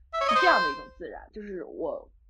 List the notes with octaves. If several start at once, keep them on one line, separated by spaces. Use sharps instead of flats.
E5
C#5
D#5
C5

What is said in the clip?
是这样的一种自然，就是我。